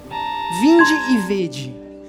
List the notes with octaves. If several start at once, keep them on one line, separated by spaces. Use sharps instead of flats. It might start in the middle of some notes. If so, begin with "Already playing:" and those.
A5 A#5
C6 G#6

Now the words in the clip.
Vinde e vede.